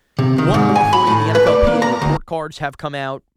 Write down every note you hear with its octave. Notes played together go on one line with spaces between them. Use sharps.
C3
D#3
G#2
G#5
B5
A2
B4
D5
A#3
A#5
D2